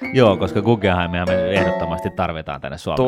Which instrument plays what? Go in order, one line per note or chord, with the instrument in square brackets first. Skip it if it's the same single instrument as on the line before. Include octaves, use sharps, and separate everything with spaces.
[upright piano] C4 C7 C#7
A#2 D#3 E3
E5 A5
[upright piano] A#1 [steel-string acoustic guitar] C#5
[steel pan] F3 F#3 C#4 [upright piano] C#5 A#6 [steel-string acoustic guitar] E5 A5